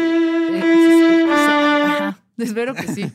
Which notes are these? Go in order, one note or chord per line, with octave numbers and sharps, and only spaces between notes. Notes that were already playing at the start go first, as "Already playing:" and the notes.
Already playing: E4
E4
D4